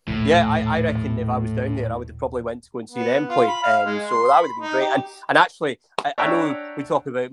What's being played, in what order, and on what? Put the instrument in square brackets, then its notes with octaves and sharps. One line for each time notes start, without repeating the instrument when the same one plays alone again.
[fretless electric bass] D#1 A#1 [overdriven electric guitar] A2
[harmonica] B3
F4
B5
F5
G#3
C6
B5
D#4
G4
[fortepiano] D4 C#5 E5 F#5 G5 A#5